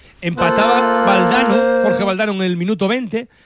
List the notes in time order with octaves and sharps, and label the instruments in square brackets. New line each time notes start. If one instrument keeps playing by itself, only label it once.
[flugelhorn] A#3 [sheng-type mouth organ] F4 A4 F#6 [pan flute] C5
[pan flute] C5